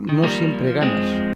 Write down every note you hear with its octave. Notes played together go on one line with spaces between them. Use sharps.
D#3
F3 G3 A#3
F3
F3
F3
F3 G#3 C4
F3
F3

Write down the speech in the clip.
no siempre ganas.